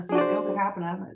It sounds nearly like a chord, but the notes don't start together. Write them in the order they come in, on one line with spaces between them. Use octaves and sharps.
G#4 D4 F#4 D5 C5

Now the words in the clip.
to see it go could happen uh,